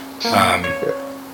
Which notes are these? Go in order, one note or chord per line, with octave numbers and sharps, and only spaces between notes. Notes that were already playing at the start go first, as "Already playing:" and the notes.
A#3
C#5